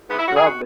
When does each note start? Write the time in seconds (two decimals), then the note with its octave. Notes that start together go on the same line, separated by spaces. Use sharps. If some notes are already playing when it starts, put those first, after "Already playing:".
0.10 G#2 E3 B3
0.19 E4
0.28 F#4
0.36 G#4
0.46 F#4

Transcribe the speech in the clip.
الرب.